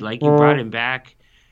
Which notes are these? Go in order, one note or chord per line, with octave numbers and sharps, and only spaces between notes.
D3